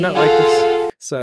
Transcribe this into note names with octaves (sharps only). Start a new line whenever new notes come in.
F4 G#4 A4 F5 F#5